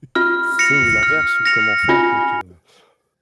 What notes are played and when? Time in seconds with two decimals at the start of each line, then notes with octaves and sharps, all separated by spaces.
0.15 F4 F6
0.59 A#6 C#7 F7
1.03 F6
1.46 A#6 C#7 F7
1.89 F4 G#5